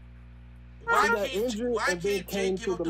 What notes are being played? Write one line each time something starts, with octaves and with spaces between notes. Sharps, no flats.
A#4
G#4
A#4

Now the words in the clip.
Why she got can't injured why and can't Jay came give to up the the